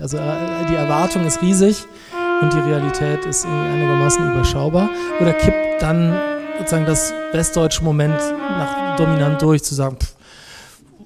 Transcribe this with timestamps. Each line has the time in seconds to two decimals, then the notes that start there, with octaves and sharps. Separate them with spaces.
0.15 E4
2.13 F4
2.79 F#4
3.45 F4
4.77 F4
5.09 D#4
6.09 D4
6.41 D#4
8.07 D4
8.39 C#4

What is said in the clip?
Also äh, die Erwartung ist riesig und die Realität ist irgendwie einigermaßen überschaubar. Oder kippt dann sozusagen das westdeutsche Moment nach dominant durch, zu sagen, pff,